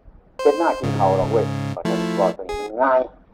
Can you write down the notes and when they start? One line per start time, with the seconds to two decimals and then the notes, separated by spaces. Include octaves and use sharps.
0.39 C5
0.83 G#2 C#3
1.85 F3 A3 E4
2.49 G#4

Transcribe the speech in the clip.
เฮ็ดหน้ากินเขาหรอกเว้ยว่าตัวนี้ว่าตัวนี้มันง่าย